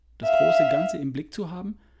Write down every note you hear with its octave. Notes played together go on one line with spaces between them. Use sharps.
E5 F5